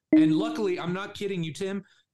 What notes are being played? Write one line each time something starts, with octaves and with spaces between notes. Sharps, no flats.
D#4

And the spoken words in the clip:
And luckily, I'm not kidding you, Tim.